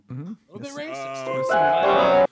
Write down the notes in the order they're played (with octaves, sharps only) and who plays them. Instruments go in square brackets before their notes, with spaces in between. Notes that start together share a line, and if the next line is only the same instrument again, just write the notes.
[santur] C5
E5 F#5 G#5
[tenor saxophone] G3 [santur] C#4 C5 C#5
[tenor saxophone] F#3 [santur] B3